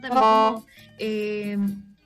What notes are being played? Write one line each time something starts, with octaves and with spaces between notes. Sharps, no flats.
B3
C4
A3